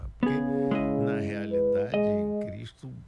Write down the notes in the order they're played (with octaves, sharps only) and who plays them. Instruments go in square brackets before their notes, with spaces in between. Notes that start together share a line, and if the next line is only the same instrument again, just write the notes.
[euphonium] C#3 [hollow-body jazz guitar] B3 G#4
[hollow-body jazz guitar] G#3 E4 D#5
[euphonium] B4
[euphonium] G#3 [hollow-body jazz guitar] D#5